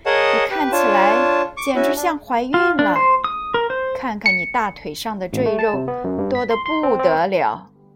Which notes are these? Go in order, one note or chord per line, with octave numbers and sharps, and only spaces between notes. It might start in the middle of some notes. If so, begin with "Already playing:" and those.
G#4 A#4 C#5 D#5 F#5 A5
G4 B4
D4 F4 C#5 A5
C#6 D6
C#4 E4 F#4
D4
F4
D4
C5
D#6
A#4
C5
C#7
A1
A3
A5
C3
B3
F#2
G2
B6
C6
C6
C4
C4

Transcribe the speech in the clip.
你看起来简直像怀孕了，看看你大腿上的赘肉，多得不得了。